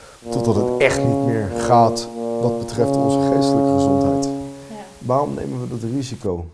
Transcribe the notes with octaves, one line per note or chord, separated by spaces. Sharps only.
A#2
B2
C#3
A#2
A#2
C#3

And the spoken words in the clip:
totdat het echt niet meer gaat wat betreft onze geestelijke gezondheid? Ja. Waarom nemen we dat risico?